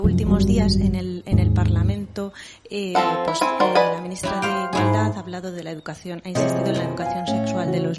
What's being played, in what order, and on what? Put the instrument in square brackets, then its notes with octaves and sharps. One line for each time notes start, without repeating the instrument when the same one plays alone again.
[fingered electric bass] C2 F#2 F3
G#1 F#2 F#3 G3
D#2 G#2
[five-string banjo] F3 C4 A4 F#5
E4
C4 E4 G#5
D#3 F#4 C5 D5
B4 D5 D#5 F#5 G#5
[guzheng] F#3 E4 G4
C5 F5 G5
G#2 E4 G#4
[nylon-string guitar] C3 G#4 C#5 [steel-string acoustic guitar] E3 F3 G3 [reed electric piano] D#5
[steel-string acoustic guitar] F#2 B2 F3
[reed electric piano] F5 G#5
[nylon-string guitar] A2 [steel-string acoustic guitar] C#4
[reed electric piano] C#3 E3 F#4